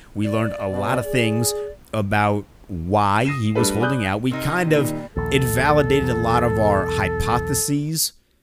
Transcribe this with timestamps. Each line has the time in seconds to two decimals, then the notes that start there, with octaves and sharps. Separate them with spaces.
0.23 D5
0.71 B2
1.06 G#4
3.25 D#6 A#6 C7 D#7 E7
3.55 G3 A3 D4 A4 B4
3.80 D5 G#5 B5 D#6 F#6 G6
4.31 C3 D#4 A#4 D#5
4.66 A#2 D#3 G3
5.17 A#1 D#2 A4
5.98 B1 E2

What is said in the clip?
We learned a lot of things about why he was holding out. We kind of it validated a lot of our hypotheses